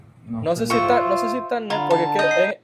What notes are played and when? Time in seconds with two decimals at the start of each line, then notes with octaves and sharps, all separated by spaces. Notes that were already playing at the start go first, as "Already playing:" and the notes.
0.70 F4 C5 E5 C#6
1.70 D3 F4 A#5 B5
1.90 A5
2.19 D#5 G6 D#7
2.31 C7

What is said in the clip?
No, No sé si está, no sé si está en Netflix, porque es que